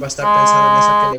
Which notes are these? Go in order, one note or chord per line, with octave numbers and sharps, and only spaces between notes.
G#3